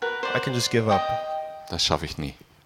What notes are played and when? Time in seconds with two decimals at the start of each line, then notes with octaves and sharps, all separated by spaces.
0.02 F#4 A#4 B4
0.23 C5 D5 F#5
0.89 D#5 G5 D#6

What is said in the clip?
I can just give up. Das schaffe ich nie.